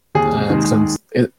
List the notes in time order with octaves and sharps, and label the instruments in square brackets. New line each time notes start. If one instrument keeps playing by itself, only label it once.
[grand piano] D#2 G#4
D#3 G#3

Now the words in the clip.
Eh, uhum. Uh, portanto,